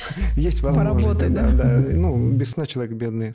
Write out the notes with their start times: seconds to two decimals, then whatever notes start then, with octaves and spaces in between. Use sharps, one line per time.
0.21 A1
0.68 D#3
0.92 E2
1.41 B1
1.63 C3
1.92 E2
2.15 A#2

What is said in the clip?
есть возможность. Поработай, да? Да, Ну, без сна человек бедный.